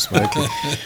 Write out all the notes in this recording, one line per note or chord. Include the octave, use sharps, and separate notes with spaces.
F#5
G#5
A#5
C#6
A#5